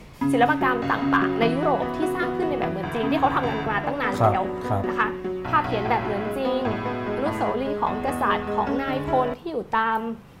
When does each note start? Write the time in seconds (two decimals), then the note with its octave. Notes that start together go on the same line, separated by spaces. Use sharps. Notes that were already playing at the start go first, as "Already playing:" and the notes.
0.21 C#3
0.41 C#3
0.61 F#3
0.82 C#2
1.02 C#3
1.21 F#3
1.42 E3
1.63 F#4
1.82 B3
2.02 F#4
2.22 B3
2.42 F#4
2.63 E3
2.83 D2
3.03 C#3
3.23 D2
3.43 D2
3.64 D2
3.84 D4
4.04 B3
4.24 F#3
4.44 F#3
4.64 B3
4.84 F#3
5.04 F#3
5.24 F#3
5.45 B1
5.64 B1
5.85 A2
6.05 F#3
6.25 G#3
6.45 B3
6.65 A2
6.85 B3
7.06 G#3
7.26 A2
7.47 G#3
7.66 G#3
7.86 E2
8.07 E2
8.26 G#3
8.47 G#3
8.67 C#4
8.87 D3
9.08 E4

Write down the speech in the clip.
ศิลปกรรมต่างๆ ในยุโรปที่สร้างขึ้นในแบบเหมือนจริง ที่เขาทำกันมาตั้งนานครับแล้วครับนะคะภาพเขียนแบบเหมือนจริงอนุสาวรีย์ของกษัตริย์ของนายพลที่อยู่ตาม